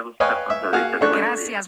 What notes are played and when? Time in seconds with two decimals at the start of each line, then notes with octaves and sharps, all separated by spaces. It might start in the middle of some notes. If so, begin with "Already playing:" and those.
0.20 B4 C#5 D#5 F5 G5 G#5
0.50 E5
0.72 A#3 F#4 G#4 F5 G#5
1.01 A3 C#4 D4 C#5 C#6 F#6